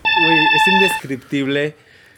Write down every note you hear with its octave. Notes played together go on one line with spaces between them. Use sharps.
A5